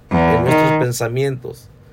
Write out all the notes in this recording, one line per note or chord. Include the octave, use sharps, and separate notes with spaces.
E2
D#3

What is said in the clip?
en nuestros pensamientos